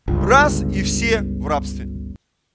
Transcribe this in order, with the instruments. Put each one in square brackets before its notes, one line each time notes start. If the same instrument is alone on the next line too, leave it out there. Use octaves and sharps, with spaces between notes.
[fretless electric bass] G1 C#2